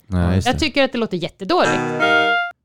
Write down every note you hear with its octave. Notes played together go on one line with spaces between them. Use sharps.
B2 D#3
G3 D#4 A#4 F5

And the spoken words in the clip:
Nej, jag tycker att det låter jättedåligt.